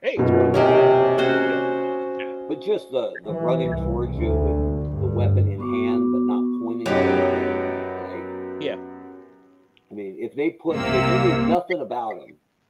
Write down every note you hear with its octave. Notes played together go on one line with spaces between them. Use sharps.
F#2 B2 F4
C3 G4 A#4 C#5 D#5 G#5
C#4 F#4 C5
E3
C2
D2
G2
B3 F#4 C#6 D6
F#2 F#3 B3 D#4 G4
C2 C3 A#3 E6